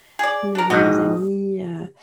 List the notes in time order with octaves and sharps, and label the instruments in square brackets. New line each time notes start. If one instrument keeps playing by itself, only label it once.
[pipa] G#4 D5
D4 A#4
[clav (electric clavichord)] A#1 G#2 [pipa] F#4 G4 D#5